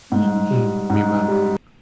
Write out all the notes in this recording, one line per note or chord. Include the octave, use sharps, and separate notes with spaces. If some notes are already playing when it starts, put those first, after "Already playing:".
G#2
G3
G#2
G3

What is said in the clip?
嗯嗯，明白。